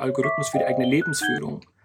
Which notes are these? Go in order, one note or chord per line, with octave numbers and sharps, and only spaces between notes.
C#5
E5 C#6 D6 B6
C5 D5 D#5 F5 G5
G7
F#6
D#4 F#5 G6 G#6 G7